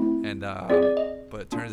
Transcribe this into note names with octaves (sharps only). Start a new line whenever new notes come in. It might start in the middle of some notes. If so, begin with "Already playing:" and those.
Already playing: A3 C4 E4
C4 F4 G#4 D5
D5
D#5
A#3 D4 F4